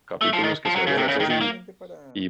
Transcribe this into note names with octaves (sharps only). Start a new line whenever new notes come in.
A3
F3
D#3
F3
F#3
C#3
C3
C#3
D#3
D#3
A#3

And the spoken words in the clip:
capítulos que se vayan a hacer y, y